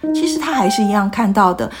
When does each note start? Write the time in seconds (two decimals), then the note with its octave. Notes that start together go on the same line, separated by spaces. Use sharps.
0.04 D#4
0.53 G5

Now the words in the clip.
其实她还是一样看到的。